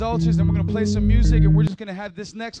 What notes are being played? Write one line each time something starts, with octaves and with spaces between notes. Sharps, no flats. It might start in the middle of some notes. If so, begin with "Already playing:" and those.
Already playing: C#2
E3
G2
G#3
G#1
D#3